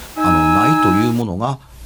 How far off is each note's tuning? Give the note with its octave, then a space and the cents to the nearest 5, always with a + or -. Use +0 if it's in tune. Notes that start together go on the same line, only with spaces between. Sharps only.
D#4 +0 G#5 +0 E6 -20